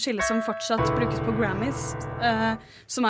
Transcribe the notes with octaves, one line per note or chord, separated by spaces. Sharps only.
E5 C#6 G6 G#6 A#6 C#7
D#1 C#2 D3 E4 B4 C#6